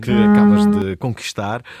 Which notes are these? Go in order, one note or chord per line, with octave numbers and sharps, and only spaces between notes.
G#3